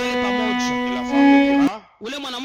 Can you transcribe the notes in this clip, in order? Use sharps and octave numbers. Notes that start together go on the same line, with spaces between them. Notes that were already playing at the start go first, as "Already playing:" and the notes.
Already playing: B3
C#4